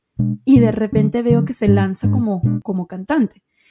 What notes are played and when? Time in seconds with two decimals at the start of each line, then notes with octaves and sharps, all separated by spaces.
0.19 B2 G#3 D4
0.56 B2 G#3 D4
0.93 D3 F#3 C#4
1.30 D3 F#3 C#4
1.67 G#2 G#3 D4
2.04 G#2 G#3 D4
2.43 B2 G#3 D4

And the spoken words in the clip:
Y de repente veo que se lanza como, como cantante.